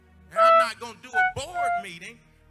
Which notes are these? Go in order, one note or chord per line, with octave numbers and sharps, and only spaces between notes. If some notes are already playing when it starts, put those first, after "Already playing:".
E5
F#5
F5